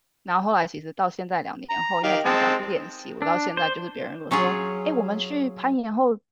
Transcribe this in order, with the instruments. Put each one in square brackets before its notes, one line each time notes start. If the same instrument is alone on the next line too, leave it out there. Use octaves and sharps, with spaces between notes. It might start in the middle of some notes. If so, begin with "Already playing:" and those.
[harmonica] A#5
D#3 G4 F5
G#3 C4 A5
[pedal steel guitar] D4
C5
[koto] F#3 C#4 F4 G#4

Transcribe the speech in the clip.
然后后来其实到现在两年后，因为常常练习，我到现在就是别人如果说，哎我们去攀岩后。